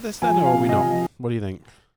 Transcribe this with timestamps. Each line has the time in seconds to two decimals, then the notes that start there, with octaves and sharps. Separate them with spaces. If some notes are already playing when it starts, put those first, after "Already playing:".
0.22 F3 G#5
0.45 F5
0.54 C3
0.69 D#5
0.84 F3